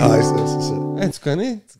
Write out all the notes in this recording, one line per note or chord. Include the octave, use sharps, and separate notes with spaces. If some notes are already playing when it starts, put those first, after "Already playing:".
D3 C4 D4 F#4